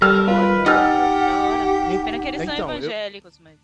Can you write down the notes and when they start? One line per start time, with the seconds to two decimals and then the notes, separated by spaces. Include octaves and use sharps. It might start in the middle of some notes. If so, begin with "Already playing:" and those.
0.02 G3 A4 A#4 F6
0.28 F4 B4
0.66 D#4 G4 F#5 G#5 F6 A6